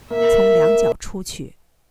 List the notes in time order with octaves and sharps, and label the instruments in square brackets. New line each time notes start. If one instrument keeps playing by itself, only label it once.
[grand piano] A#3 [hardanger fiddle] E5